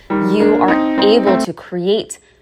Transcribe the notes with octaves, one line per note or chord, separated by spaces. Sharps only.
D#3 G3
A#3 D4
C4 D#4
C4 D#4
A3 C4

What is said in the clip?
you are able to create